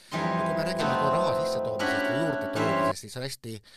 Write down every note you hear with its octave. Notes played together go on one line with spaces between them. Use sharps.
F2 E3 G3 D#5 C6
A3 B3 C4 D#4
C#4 D4 E4 F#4 G4 B5
G2 E3 G3 C#4 C5 E5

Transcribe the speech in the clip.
no kui me räägime nagu raha sissetoomisest või juurdetoomisest, siis on hästi